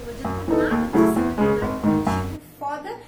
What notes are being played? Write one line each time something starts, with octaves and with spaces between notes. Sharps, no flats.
F#2
E3 B3 D#4 A4
D#2
C#3 F#3 A3 E4
E2
C#3 G#3
G#1
G#2 D#3
F#2